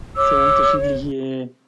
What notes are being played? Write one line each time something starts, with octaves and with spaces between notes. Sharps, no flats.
C#5 D6 E6